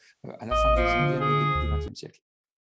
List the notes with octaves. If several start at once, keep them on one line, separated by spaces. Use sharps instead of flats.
A1 D#5
F3
D3
G#4
D2